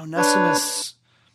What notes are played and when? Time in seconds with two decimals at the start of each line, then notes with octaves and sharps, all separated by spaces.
0.17 D4 B4 C#5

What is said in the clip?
Onesimus